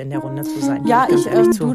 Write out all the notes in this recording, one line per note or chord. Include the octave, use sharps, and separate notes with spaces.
D#4
C#4
D#4
F4
F4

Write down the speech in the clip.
in der Runde zu sein. Ja, ich, ähm, zu.